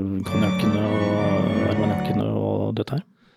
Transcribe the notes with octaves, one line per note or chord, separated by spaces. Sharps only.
F#2 D3 F#3 A3 C#4 D6
D2 D3 A3
F#2 E3 B3 C#6
E2 D3 F#3 D6
G2 E3 A3 C#4 C#6
D2 D3 F#3 F#5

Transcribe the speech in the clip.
konjakkene og armaniakkene og dette her?